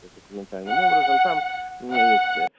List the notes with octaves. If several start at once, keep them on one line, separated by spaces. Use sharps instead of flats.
F#5
F#5